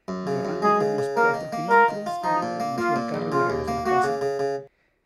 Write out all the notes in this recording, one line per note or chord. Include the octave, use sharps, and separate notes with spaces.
F#2
C#3
F#2
G#3 G#4
C#3
C#3
A#3 A#4
D#3
A#3
F4 A#4
D#3
F4
F3 D#4
A#2
A#3
A#3 F4
A#2
A#1
C#3 F4
D#2
A#3
A#3 F#4
C#3
C#3
C#3